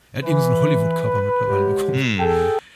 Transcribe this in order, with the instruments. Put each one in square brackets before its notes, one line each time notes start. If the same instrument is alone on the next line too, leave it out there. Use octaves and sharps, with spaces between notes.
[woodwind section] E3 [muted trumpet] B4
[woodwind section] F#3 G#3 G4
[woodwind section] G#4 G5 [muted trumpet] A4